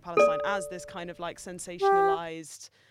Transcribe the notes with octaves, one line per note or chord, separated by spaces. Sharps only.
A4 D5
G4